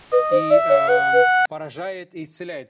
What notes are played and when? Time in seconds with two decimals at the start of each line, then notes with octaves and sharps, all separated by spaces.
0.12 B4 D#5
0.31 C5
0.50 D5 E5
0.69 C#5
0.88 B4 F#5
1.13 B4